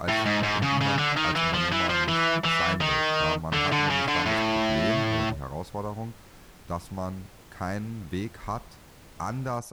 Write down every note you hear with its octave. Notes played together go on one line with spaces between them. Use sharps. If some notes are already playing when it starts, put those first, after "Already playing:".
A2
G#2
G#2
C#3
C#3
D3
D#3
E3
F3
E3
F3
E3
E3
D#3
D3
D3
C#3
D3
A2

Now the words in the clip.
als, in die man als Unternehmer nicht sein will. Ja, man hat nämlich dann das Problem oder die Herausforderung, dass man keinen Weg hat, anders